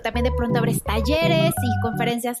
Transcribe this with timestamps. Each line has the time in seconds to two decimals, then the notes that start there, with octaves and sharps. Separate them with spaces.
0.14 D2 B4
0.50 C#3 E3 G3
0.86 D2 C#5
0.96 C#5
1.04 B4
1.22 C#3 E3 G3 B4
1.40 E5
1.57 G2 F#5
1.93 D3 F#3